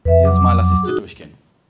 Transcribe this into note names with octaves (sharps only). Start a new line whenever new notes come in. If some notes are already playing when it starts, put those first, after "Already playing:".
F2 B4 E5
F#3 D6
D#4 F#4 G#4